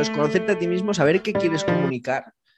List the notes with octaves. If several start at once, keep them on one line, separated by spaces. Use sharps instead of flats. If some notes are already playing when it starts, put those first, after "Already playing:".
Already playing: A3
G3
F3